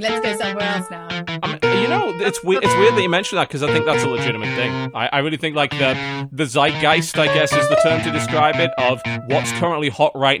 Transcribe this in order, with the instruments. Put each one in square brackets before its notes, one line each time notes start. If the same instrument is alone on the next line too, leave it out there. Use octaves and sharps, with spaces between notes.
[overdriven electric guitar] A#3 [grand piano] A4
[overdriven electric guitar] G#3
G3
F#3
F3
E3
D#3
[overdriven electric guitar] B2 [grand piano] A#4
[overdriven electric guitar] A#2 [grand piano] B4
[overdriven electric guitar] A#2 [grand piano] A#4
[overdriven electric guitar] B2 [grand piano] A#4
[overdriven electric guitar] C#3
C3
D3
C#3
C3
C#3
D3
D#3
E3
D#3
[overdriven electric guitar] D3 [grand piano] C#5
[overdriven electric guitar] C#3 [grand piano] D5
[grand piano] D#5
E5
[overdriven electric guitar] B2
A2
A#2
A#2
B2
C3
B2
A#2
B2
A#2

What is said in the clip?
Let's go somewhere else now. I mean, you know, it's weird. It's weird that you mention that because I think that's a legitimate thing. I, I really think like the the zeitgeist, I guess, is the term to describe it of what's currently hot right